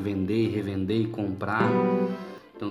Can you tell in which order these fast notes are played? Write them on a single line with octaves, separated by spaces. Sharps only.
G3 B3 F#3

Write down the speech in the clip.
vender, e revender, e comprar. Então